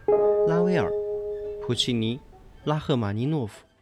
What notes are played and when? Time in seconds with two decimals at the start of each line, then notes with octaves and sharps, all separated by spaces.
0.08 G#4 D#5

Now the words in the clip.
拉威尔。普契尼、拉赫玛尼诺夫、